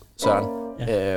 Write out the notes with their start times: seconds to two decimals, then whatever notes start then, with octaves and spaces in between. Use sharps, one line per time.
0.22 A#3 C#4 C5 D5 E5 B5